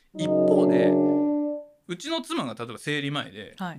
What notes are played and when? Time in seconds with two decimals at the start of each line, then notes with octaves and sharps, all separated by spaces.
0.16 F#2 C#3 F#3 D#4
0.49 D4
0.82 D4